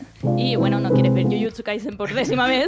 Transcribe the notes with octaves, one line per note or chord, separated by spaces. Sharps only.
C3 G#3 D4 F4
C3 G#3 C4 E4 B4
C3 G#3 C4 E4 B4
G#3 B3 F4